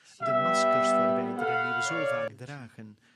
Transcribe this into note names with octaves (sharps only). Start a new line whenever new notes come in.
G3 B3 E5
A4 F5 F#5 B5
C#5 D5